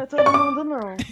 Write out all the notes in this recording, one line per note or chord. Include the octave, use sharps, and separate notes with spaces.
D5
C#6
D6